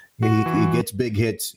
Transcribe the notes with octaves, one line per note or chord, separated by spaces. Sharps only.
F#4
E3